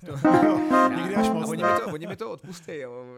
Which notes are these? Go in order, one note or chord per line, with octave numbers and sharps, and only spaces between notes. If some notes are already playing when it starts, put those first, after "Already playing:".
C4 D#4
F4
D#4
C4 F4 C5 D#5
A3 C4
F4 C5 D#5